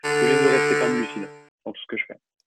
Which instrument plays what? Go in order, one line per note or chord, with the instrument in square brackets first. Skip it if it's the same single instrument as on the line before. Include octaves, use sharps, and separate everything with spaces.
[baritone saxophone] D3